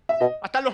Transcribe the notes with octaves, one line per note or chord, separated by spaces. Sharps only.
E5
B2 D#5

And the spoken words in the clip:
Hasta los